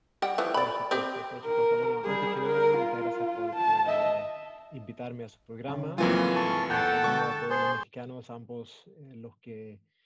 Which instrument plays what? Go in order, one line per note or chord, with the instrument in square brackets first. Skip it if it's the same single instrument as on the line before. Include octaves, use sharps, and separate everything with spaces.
[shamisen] G3 F#5 G5
E3 F3
D5 B5
C4 G4
[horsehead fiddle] A#4
G3 G#4
A#4
F4
A5
D#5 E5
[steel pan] C#3 C#4
[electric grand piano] F2 E3 F4 [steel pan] F#3 G#3 A#3 [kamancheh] G#5
[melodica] A5 C#6
[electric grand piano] E2 [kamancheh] A4 A5 [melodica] F#5 G5
[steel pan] D3 G#3 [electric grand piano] C#6
[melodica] G#4 C5